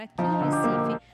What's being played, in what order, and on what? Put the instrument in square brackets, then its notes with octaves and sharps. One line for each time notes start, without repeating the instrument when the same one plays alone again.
[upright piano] F3 [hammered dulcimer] D#4
[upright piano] D3
[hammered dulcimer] G4 G#4
[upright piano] A#3